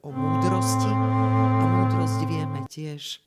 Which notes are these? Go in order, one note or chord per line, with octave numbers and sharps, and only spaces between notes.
A2 C4